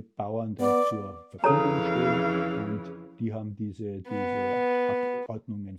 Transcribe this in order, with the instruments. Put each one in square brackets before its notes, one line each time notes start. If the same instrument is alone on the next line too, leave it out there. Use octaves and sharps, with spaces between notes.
[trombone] B3 [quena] D5
[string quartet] F2 C#3 E3 [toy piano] A4 C#5 A#5 [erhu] F5
[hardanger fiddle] B3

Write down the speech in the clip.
Bauern da zur Verfügung stehen und die haben diese, diese Abordnungen